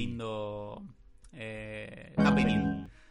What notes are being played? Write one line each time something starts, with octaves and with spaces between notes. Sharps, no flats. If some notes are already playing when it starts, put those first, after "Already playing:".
C#2 E3 G#3 C#4 F#5 G6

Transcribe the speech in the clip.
lindo eh, happening. Happening.